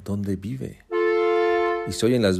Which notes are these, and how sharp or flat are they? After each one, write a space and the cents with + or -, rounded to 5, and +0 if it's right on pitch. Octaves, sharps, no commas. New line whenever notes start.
F4 +0 A4 +0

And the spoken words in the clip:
dónde vive. Y se oyen las